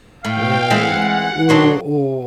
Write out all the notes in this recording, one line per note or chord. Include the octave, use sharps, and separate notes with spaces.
A2 F5 G5
E3 G#3 C4 F#5
B2 F#3 D4 C6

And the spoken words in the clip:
É, o,